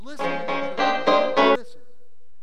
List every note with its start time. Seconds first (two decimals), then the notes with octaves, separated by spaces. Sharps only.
0.19 F3 G#3 C#4
0.48 F3 G#3 C#4
0.78 A#3 D4 G4 C5 D#5
1.07 A#3 D4 G4 C5 D#5
1.37 A3 C#4 F#4 B4